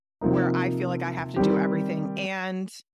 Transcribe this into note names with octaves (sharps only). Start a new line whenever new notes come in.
C3 F3 A#3 D#4
D#3 G3 C4 G4